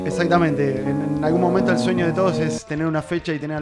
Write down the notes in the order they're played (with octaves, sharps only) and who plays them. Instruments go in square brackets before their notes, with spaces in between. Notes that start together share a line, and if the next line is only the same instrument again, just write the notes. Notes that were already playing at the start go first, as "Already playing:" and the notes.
Already playing: [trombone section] F#2 [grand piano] C#4
[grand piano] B4
[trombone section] G#2 [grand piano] B4
[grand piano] C#4
[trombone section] B2 [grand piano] A#3
[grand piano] A#2
[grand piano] A#2 [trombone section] D#3
[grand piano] A#3